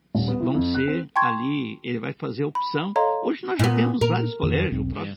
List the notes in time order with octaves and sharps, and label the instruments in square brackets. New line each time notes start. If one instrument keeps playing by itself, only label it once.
[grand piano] D#1
B3
E4
F2
F#6
C4
[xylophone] G5 A5 C6 C#6 G#6
B5
A4 C#5 D#5 F5 A#5 C6
[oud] A#2 B3
[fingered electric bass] A#2 B3 [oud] A#4
[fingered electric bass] F2 D3 D#3
E1 B1 C4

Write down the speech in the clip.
vão ser ali, ele vai fazer a opção. Hoje nós já temos vários colégios, o próprio É.